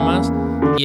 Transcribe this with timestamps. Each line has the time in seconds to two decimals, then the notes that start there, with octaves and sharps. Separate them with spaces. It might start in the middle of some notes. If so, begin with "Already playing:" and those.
Already playing: E2 C#3 E3 A#3
0.62 D3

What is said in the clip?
más y